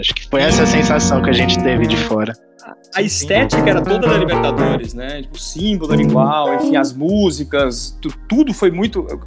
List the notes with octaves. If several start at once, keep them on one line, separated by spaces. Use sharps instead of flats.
C2 G2 F3 G3 A#3 B3
F#2
F3 F#3
A2 D#3
A#3
A2
C3 D#3 B3 C#4 D#4 A4
F#3 G5
D#3 E3 A#4 C#5 D#5
A#2 G4 A4 A#4
C#3 E3 G#3 A3 C4
D3 D#3 A3 F4 B4
B4 D5 F#5 G5 B5
C#4 D#4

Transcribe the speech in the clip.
Acho que foi sim. essa sensação que a gente teve de fora a sim, estética era toda da Libertadores, né? Tipo, o símbolo era igual, enfim, as músicas, tu, tudo foi muito.